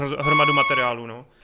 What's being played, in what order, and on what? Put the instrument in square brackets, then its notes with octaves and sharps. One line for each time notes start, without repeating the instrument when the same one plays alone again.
[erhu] C#6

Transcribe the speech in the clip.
hromadu materiálu, no.